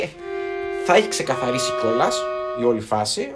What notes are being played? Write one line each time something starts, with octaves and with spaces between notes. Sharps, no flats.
F4 G4
F#4 D#5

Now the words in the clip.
ε, Θα έχει ξεκαθαρίσει κιόλας η όλη φάση.